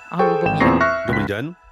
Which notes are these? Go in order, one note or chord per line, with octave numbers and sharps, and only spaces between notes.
G#4 A4 C5 G5 C#6
G#1 G5 E7
E2 A#2 C4 C#6 A#6 C7
E5 C#6 F6 F#6 A#6
C#2 B6